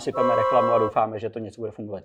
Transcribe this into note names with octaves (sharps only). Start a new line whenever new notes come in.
C5 B5 C#6 E6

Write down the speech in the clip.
sypeme reklamu a doufáme, že to něco bude fungovat.